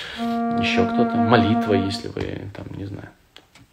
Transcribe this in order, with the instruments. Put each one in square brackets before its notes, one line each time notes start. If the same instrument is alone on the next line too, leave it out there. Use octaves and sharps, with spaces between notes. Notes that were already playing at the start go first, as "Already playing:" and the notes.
[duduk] A#3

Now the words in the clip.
еще кто-то. Молитва, если вы, там, не знаю,